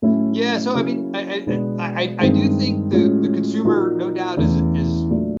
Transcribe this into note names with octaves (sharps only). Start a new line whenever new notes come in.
A2 F#3 A3 C#4 E4
C#3 F#3 A#3 C#4 E4
B2 G#3 B3 D4
G2 D#3 G#3 C4
A2 F3 G#3 C#4 F#4
A#2 F3 A#3 D#4 F#4
E2 C#3 E3 A3
A#2 F#3 A3 D4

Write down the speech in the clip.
yeah so i mean I, I i i do think the the consumer no doubt is is